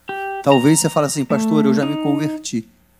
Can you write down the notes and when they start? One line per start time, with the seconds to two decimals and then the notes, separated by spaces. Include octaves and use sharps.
0.09 G4
0.52 A#5
1.30 A3
1.83 D#4